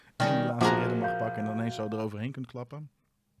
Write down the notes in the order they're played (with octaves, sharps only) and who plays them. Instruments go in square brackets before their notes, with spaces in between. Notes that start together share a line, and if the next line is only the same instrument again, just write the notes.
[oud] D#3 G3 C#4 [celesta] D5 G5 F6
[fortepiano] A#1 F3 D6 [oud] F#4 G#4 A#4 [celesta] F#5
[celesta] F5 G6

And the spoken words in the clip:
en die laatste ridder mag pakken en dan ineens zo eroverheen kunt klappen.